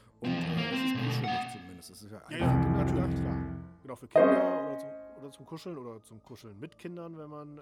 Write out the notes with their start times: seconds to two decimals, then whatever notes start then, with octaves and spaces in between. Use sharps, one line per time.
0.25 F3 C4
0.38 E2 E3
0.57 A#3
0.72 C4
0.95 B2 A3
1.24 A#3 F#5
2.40 C2 F2 E3
4.16 C#4 C5 D#5